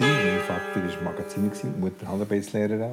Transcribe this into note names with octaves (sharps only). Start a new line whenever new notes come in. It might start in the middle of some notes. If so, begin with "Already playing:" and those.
G3 G#4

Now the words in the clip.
Mein Vater war Magaziner, die Mutter Handarbeitslehrerin.